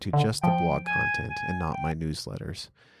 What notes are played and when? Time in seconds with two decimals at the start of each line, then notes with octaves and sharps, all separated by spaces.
0.13 D3
0.43 F3 G5
0.87 G#5
1.29 G#5
1.73 G5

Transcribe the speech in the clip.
to just the blog content and not my newsletters,